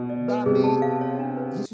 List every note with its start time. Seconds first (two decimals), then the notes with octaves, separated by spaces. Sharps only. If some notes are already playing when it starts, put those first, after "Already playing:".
Already playing: B2
0.10 D5
0.28 B4
0.46 C3 G#4
0.64 A5
0.82 F5
1.01 C#5
1.19 D4
1.37 B4